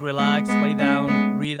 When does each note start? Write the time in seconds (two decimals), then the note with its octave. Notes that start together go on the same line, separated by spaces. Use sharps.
0.18 G#3 B3
0.48 G#3 B3
0.78 A3 C#4
1.08 G#3 B3